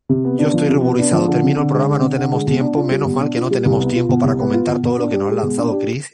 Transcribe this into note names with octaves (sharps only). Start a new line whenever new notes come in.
C3
B3
D4
F3
C3
B3
D4
F3
D3
C4
D3
G#3
D3
C4
D3
G#3
B2
D4
F4
G3
B2
D4
F4
G3
C2
B3
F4
B2
C2
B3
F4
B2
B2
D4
G4
G#3
B2
D4
G4